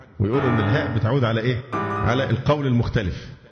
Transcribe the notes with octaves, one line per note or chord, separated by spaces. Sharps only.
F#1 F#2 D3 D#6
D6
D#6
G#2 E3 G3 D6
D6
D#6